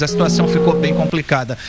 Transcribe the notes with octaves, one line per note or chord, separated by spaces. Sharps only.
F3 G#4
F#4
A#3 G#4
F3 A#4
D#4 A#4
F3 C5
C#5
A#3 C5